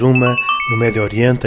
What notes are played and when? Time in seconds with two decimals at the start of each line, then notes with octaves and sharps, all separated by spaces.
0.15 E7
0.26 C#6
0.38 E7
0.49 D6
0.60 C#7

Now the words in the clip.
uma, no Médio Oriente,